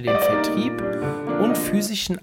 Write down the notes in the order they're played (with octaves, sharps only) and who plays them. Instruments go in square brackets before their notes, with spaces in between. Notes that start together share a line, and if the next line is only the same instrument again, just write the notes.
[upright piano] G3 [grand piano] D5
[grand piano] D#5
D5
[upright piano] A#3 D#4 A#4
A#2
G3 D4
D3
F3 A#3 D4
[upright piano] F3 [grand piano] D#5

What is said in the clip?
den Vertrieb und physischen